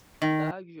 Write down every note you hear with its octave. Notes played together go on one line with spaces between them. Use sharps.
D#3